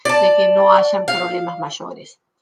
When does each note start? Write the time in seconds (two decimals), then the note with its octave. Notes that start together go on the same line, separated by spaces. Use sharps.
0.05 D5 A5
1.08 F5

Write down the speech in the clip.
de que no hayan problemas mayores.